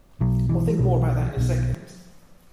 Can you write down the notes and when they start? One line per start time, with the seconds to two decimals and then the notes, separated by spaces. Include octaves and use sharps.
0.20 B1 B2 F#3
0.49 E3
0.79 B1 B2
1.37 B1 B2